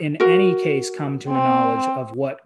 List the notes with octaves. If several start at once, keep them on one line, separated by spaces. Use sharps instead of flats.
F#4 A#4
C4